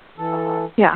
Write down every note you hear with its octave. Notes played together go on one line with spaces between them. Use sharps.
E3 A4